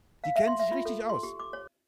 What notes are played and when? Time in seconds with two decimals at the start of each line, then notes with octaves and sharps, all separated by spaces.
0.24 F5
0.36 E5
0.47 C6
0.60 E5
0.71 F4
0.85 A4
1.09 C6
1.23 G4
1.40 D6
1.53 C#5